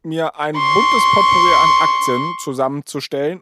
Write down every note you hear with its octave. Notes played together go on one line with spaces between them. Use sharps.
C6 C#6